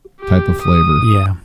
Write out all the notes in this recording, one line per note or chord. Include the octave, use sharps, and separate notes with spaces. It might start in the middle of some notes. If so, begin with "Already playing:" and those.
G4
D#6